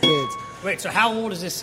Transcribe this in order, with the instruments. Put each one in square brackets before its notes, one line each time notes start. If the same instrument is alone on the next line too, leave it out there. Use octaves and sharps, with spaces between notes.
[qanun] C#6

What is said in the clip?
kids. Wait, so how old is this